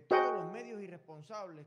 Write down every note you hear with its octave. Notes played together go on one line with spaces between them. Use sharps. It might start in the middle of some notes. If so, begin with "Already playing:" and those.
F#4 G#4 D#5 F#5 G5